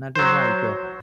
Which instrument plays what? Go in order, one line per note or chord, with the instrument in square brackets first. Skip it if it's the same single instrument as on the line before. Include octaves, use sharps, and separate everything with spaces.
[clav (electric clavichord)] F#3 C5